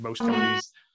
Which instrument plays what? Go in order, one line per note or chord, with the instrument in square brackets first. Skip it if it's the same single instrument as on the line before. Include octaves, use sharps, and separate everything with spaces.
[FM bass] A#3
[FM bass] A3 [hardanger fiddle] F#4